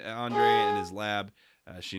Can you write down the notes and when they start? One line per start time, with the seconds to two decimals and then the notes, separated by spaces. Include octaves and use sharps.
0.32 G#4